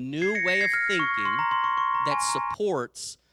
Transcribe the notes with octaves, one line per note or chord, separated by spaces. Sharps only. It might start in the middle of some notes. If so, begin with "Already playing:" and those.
G#6 C7
A#6 C#7
A#6 C#7
G#6 C7
F6
C#6
C6
A#5
C6
C#6
C#6
A#5
G#5
A#5